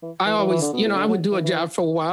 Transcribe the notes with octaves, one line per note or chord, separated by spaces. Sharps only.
E3
E3
E3
E3
D3
B2
A2
D3
F#3
E3
E3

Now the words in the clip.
I always, you know, I would do a job for a while.